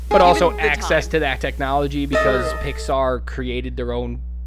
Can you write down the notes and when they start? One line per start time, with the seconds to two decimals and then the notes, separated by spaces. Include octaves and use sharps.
0.11 G#4
2.13 A4 D#5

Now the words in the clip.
but also access time. to that technology because True. Pixar created their own